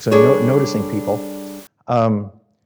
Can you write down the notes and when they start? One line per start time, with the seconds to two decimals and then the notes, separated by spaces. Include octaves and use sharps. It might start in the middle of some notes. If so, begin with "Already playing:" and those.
0.11 G3 D4 G#4 A4 C#5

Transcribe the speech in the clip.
So, no, noticing people. Um,